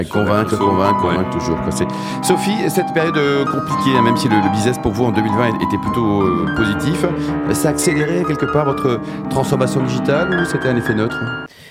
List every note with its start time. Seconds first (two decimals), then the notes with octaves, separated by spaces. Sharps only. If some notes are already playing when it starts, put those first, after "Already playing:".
0.13 C2 F6
0.31 C2
0.37 D#6
0.49 B2
0.61 B5
0.66 B2
0.84 C2 B5
1.02 C2
1.20 B2
1.39 B2
1.56 C2
1.74 D#3
1.92 C2
2.10 C3
2.23 G5
2.27 C2 G#5
2.45 D#3
2.52 G5
2.63 C2
2.75 G5
2.82 C3
3.00 G2 D6
3.14 G2 G6
3.23 F6
3.35 D#3
3.47 D#6
3.53 D#3
3.70 G2 C6
3.88 G2
3.95 B5
4.06 D#3
4.25 D#3
4.31 G#5
4.42 C2 G5
4.60 D#3
4.78 C2
4.96 C3
5.14 C2 G#5
5.29 D#3 B5
5.38 C6
5.49 C2
5.61 B5
5.67 C3
5.86 D#2 C6
6.04 D#2
6.21 D3 D6
6.39 D3
6.47 G6
6.56 D#2 F6
6.75 D#2
6.93 D3
7.10 D3
7.28 D2
7.46 D2
7.64 D3
7.82 D3 C7
7.91 B6
8.00 D2 G#6
8.18 D2
8.24 D#6
8.36 D3 F6
8.48 D#6
8.54 D3
8.66 D#6
8.71 C2 D6
8.90 D#3
9.07 C2
9.25 C3
9.43 C2
9.61 D#3
9.79 C2
9.97 C3
10.14 D2 F6
10.32 D#3 G#6
10.38 G6
10.50 D2
10.62 G6
10.68 C3
10.86 D2 G#6
11.04 D#3
11.10 F6
11.27 F6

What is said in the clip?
convaincre, convaincre, convaincre toujours. Quoi. Sophie, cette période euh, compliquée, hein, même si le, business pour vous en 2020 était plutôt euh, mm-hmm. positif, ça a accéléré quelque part votre transformation digitale ou c'était un effet neutre?